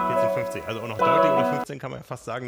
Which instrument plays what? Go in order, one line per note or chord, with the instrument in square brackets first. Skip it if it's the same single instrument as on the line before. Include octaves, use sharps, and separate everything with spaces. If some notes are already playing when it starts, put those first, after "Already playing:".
Already playing: [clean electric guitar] F#3 B3 E4 [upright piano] E5
[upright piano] E5
C#5
[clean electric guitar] F#3 E4 [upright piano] B4
[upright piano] C#5
B3